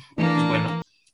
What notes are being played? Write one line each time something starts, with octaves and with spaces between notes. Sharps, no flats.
E3 A3 A#3 D4